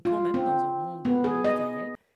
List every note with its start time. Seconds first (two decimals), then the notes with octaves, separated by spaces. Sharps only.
0.05 F4
0.34 C4
1.05 B3
1.24 G#4
1.44 D#5